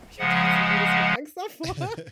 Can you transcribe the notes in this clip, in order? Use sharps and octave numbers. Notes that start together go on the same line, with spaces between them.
C#3 F3 G#3 F#5